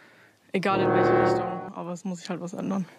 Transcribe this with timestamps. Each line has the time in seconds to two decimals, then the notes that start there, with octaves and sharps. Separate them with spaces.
0.70 D2 A#2 D#3 F#3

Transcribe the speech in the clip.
Egal in welche Richtung, aber es muss sich halt was ändern.